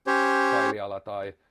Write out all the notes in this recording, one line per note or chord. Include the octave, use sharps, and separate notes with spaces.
C#4 G4 C5 C#5